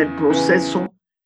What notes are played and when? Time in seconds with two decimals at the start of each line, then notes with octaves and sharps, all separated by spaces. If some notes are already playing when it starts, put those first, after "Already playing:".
Already playing: E2 C#3 E3
0.30 E2 C#3 E3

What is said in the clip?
el proceso